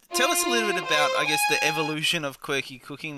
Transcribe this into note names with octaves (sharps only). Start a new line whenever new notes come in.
F4
C5
G#5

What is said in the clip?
Tell us a little bit about, I guess, the evolution of quirky cooking.